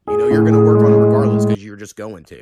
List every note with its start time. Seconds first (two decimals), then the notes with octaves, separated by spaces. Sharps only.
0.07 G#4
0.31 A2
0.52 G#4
0.75 G#3
0.97 G#3
1.19 G#3